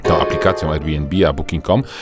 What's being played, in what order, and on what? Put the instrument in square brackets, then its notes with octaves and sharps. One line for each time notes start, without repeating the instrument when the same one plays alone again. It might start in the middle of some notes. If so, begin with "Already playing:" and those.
[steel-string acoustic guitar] F4 F#4 G#4 A4 C5 D#5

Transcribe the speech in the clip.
tą aplikacją Airbnb a Booking.com,